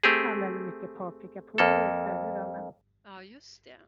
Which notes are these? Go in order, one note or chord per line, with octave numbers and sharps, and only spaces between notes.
A3 C4 G4 G#4
F2 A#3 A4